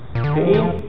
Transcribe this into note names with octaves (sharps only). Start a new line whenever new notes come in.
A#2
D3
D#3
F3
D#3
F3